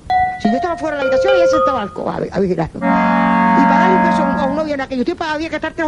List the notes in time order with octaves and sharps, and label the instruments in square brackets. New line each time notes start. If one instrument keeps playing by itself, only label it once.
[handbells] F#5
F5
C5
C5
D#6
[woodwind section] F#3 G#3 A#3 C#4